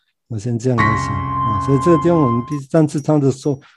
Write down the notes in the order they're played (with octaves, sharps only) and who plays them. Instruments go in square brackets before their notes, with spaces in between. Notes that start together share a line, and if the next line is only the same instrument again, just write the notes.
[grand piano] C2 F2 C#3 [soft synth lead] C6 [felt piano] C#6 A#6 B6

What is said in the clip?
我先这样来想啊，所以这个地方我们必须，但是他的说，